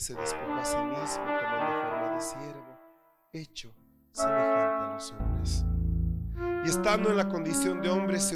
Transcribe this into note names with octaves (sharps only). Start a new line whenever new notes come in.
D#2
D4
C2
D4
D#3
E4
A3 C#4 E5
A1 E2
F4
F#3
G3
C#4
G3